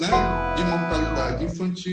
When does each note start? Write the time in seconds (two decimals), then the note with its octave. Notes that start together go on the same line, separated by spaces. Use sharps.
0.12 F1 B3 E4 F#4 B4 F#5
0.92 A1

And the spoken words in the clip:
né, de mortalidade infantil